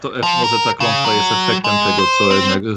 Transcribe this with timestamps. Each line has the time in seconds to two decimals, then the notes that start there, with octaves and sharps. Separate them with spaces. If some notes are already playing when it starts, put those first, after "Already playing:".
0.23 F3
0.44 A#4
0.80 C#3
1.05 F#3
1.64 G#3
1.99 C5
2.31 C4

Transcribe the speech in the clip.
to, może ta klątwa jest efektem tego, co jednak